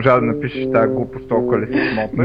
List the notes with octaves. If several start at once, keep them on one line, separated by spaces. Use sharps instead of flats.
D3
C3
B2
C3